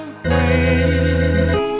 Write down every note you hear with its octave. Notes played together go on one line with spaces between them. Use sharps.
E2 E3 C5 F#6 A#6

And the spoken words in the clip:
回忆。